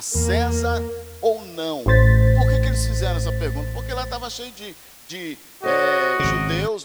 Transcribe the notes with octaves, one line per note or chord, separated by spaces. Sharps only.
E2 A#3
A1 A2 C5 A6 B6
F#4 A4 C5 C#5 D#5
G#1 C#3